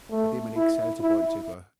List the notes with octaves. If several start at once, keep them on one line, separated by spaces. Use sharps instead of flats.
A3
E4
E4